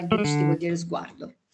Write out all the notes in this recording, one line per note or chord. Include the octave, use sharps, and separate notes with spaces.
A3
G#3
D3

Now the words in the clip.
il drishti vuol dire sguardo,